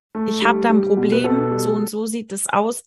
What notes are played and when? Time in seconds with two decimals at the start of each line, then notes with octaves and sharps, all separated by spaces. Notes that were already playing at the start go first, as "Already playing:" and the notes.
0.15 A3
0.42 G3
0.70 G3
0.97 B2
1.12 B4
1.24 B2 A4
1.51 G3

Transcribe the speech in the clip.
ich habe da ein Problem, so und so sieht es aus.